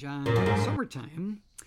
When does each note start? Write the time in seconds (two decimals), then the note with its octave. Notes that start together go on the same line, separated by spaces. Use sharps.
0.26 A#2
0.36 F#2
0.46 G#2